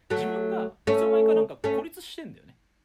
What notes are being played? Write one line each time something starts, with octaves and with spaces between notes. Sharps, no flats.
F#3 A3
A3 C#4
A3 C#4